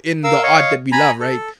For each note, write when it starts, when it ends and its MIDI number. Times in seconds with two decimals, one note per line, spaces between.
0.24 0.43 70
0.24 0.43 77
0.24 0.43 88
0.43 0.73 73
0.43 0.73 75
0.43 0.73 77
0.43 0.73 85
0.92 1.11 80
0.92 1.11 82
0.92 1.11 83
1.20 1.49 69